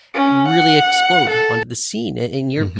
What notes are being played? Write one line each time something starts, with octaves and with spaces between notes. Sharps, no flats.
C#4
F#5
A4